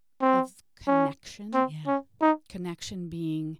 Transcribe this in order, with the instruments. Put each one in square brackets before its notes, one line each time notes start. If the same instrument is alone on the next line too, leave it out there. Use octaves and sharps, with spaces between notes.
[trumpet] C4
C#4
C4
C#4
D#4